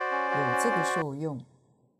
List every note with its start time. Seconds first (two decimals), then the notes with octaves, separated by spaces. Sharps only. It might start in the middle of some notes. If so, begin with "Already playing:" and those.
Already playing: F#4 C5 D5
0.11 C#4
0.31 F#4
0.52 C#4
0.71 F#4